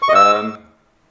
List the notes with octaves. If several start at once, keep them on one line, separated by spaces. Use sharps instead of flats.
C#6
D#5
E6